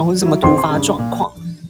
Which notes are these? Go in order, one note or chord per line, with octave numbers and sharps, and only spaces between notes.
F#3 E4
C#2 G#2 C4 C6
C6
G2 C#3
A#2